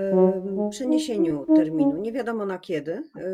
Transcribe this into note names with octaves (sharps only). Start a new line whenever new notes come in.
F#3
G#3
D#4
E4
D#4
C#4